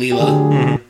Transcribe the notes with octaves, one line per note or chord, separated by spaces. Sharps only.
G4
D3 F#3 A3 G#4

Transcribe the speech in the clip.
Leela. Mm-hmm.